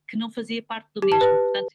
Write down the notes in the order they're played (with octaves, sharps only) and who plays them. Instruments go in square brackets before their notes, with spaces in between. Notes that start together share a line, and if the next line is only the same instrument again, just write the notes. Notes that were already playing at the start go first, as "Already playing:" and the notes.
[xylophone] G4
A5
B4